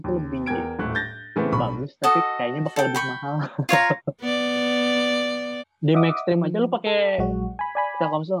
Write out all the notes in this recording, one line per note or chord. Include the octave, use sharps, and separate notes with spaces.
D#2
E2 A#4 G5 G#6 D7
D#1 A2 A3 F#6
G6 A6 A#6
C#3 E3 A3 B3 C4
B1 B2 B5 C#6
F#4 A4 D#5
A4 G5
G5 B5 C#6
F4 C#5 F5 A#5
B3 D5
D#5 E5 F#5 D6 D#6
F3
A4
A#1 F#3 G#3 F#4
G#5 B5
D5 G#5 B5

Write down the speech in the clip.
itu lebih bagus, tapi kayaknya bakal lebih mahal. Di Maxstream aja lu pakai Telkomsel